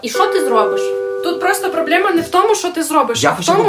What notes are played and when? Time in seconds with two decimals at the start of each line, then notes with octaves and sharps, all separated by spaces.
0.15 G4 B4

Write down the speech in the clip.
І що ти зробиш? Тут просто проблема не в тому, що ти зробиш, Я а в хоча б тому,